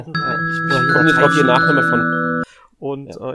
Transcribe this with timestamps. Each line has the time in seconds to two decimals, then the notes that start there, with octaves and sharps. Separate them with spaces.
0.14 E3 E6 G#6
0.40 E3
0.64 E3
0.70 E6 G#6
0.89 E3 F#6
1.07 E6
1.13 C#4
1.26 D6
1.39 E3
1.45 E6
1.58 F#6
1.63 D5
1.71 E6
1.88 B3
2.13 B4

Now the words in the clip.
gewesen sein. Ja, ich, ich komme nicht drauf, ihr Nachname von Und ja.